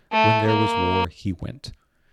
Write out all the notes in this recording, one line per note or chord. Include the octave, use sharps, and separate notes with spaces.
A3
A#3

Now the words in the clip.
When there was war, he went.